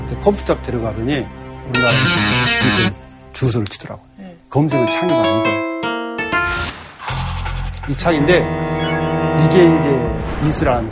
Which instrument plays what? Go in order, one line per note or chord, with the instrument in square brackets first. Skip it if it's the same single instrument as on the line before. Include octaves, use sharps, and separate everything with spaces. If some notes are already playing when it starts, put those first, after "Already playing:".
[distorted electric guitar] A#4
C3
F3
G#2
B2
A#3
G#2
F#3
[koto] E4
G#5
E4
C#5
C5
A#3
A4
F4
[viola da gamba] E2 D#3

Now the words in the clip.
근데 컴퓨터 앞 데려가더니 우리나라 이제 인터넷 주소를 치더라고. 요 검색을 창입하는 이거예요. 이 창인데 이게 이제 이스라는